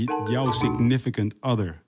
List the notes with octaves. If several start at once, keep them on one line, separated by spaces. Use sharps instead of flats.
D#4 A4 A#4 F#5 G#5 A5
A4
D2 G#2 B2 A5 D6
A3 D4 D#4 F#4